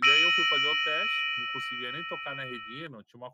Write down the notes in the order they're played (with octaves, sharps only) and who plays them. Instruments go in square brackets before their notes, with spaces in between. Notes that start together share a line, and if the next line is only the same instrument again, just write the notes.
[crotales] E6 A#6 D7 D#7 F#7